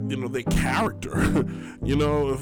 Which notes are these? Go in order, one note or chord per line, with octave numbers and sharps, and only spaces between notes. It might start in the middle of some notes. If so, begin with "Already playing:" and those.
Already playing: A2 G#3 C4
G2 E3 G3 B3 D4
G2 E3 G3 B3 D4
A1 A2 E3